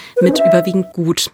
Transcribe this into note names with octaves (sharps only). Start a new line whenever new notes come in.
B4
C5
C#4
D#4
E5